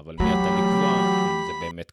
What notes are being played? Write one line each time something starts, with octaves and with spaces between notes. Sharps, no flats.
E3 F#3 A3 G4 B5